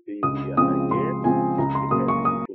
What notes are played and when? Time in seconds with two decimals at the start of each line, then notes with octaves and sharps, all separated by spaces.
0.23 C#2 D#6
0.57 C#3 F3 G#3 C4 D#6
0.91 C#2 C6
1.24 C#3 F3 G#3 C4 G#5
1.58 C#2 A#5
1.75 C6
1.91 C#3 F#3 A#3 D#6
2.08 C#6
2.25 D#6